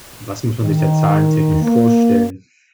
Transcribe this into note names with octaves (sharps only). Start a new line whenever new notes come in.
D#3
A#3